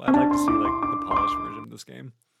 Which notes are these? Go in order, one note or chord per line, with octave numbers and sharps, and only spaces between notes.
C4
D4 A5
C6
E4 D6
C6
D4 D6
C6
D6